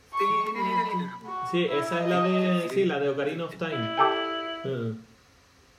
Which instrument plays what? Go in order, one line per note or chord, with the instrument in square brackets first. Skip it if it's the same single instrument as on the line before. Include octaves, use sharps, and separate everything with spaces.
[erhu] C#6
B5
B5
F#4
E4
D#5
D#5
[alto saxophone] E4
[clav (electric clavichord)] G4 A4 G5